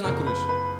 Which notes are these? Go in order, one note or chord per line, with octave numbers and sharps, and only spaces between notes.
F#1 F2 C#3 A#4
B4
B4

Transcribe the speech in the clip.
na cruz.